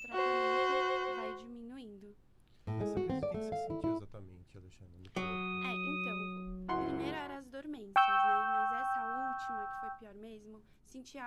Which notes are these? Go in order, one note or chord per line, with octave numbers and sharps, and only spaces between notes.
F#4 C5
A2
G#3
F#4
C4
D5
A3
F5
E4
E4
F#3 D#6
C#2 F#2 E4 F#5 C6
G5 C#6 E6 G6